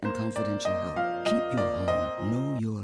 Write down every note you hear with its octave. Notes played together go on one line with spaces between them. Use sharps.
A#3 C5
A#3 D5
A#3 D#5
F3 F5
F3 D#5
A#3 D5
C4 D#5
A#2